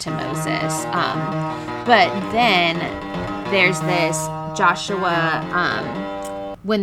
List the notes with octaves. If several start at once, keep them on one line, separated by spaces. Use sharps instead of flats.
D#3
C3
D#3
D#3
D#3
A#2
C3
D#3
D#3
A#2
A#2
A#2
A#2
G2
F2
G2
F2
G2
G2
F2
G2
A#2
D#3
D#3
F3
F3
D#3
F2
C3
A#2
G2